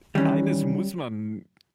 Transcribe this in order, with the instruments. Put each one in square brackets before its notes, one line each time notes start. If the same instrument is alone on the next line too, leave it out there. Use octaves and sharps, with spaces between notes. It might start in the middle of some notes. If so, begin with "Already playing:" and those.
[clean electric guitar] D#3 E3 [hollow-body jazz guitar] G3 C#4